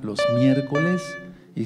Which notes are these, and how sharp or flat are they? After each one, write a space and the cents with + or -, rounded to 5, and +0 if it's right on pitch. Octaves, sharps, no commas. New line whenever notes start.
D5 -15
D5 -35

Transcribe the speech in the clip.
los miércoles y